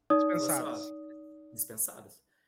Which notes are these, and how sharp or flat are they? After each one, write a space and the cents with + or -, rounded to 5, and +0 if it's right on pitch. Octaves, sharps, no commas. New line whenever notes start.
D#4 +0 D5 -40 D#6 +0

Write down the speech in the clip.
Dispensadas. dispensadas.